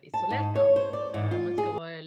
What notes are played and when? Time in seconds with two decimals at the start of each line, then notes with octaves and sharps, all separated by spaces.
0.14 A5
0.30 G#2
0.55 C#5
0.76 C5
0.93 D5
1.14 G#2
1.31 F4
1.58 G#4